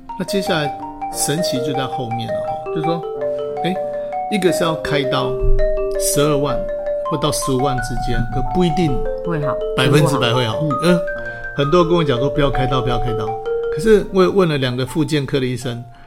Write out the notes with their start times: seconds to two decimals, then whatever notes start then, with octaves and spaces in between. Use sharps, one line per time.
0.09 A#5
0.28 D#5
0.47 G5
0.65 G5
0.82 A#5
1.02 G5
1.20 G5
1.38 D#5
1.56 A#4
1.74 G5
1.92 G5
2.11 G5
2.29 D#5
2.48 G5
2.66 G4
2.84 G5
3.03 A4
3.21 D5
3.39 A4
3.57 F#5
3.76 D5
3.93 D5
4.13 F#5
4.30 F#5
4.48 D#5
4.66 C5
4.85 G4
5.04 D#5
5.22 G4
5.40 G4
5.59 D#5
5.77 G4
5.95 D5
6.14 D5
6.31 D5
6.49 D5
6.69 D5
6.86 D5
7.05 C6
7.23 D5
7.42 C6
7.59 F#5
7.78 F#6
7.97 F#5
8.14 F#6
8.32 F#5
8.51 F#5
8.70 F#5
8.88 A4
9.05 C5
9.25 A4
9.43 D#5
9.61 A4
9.80 A4
9.98 C5
10.16 A4
10.34 A5
10.53 D5
10.71 D#6
10.88 D5
11.07 G6
11.26 G6
11.44 G6
11.63 D#6
11.80 A4
11.98 A4
12.17 D5
12.35 A4
12.54 F#5
12.72 A4
12.90 F#5
13.08 A4
13.27 G5
13.46 A#4
13.63 A#4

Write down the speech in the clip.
那接下来神奇就在后面了哈，就是说，诶，一个是要开刀十二万或到十五万之间，可不一定会好，百分之。百会好。嗯，很多人跟我讲说不要开刀，不要开刀。可是我也问了两个复健科的医生，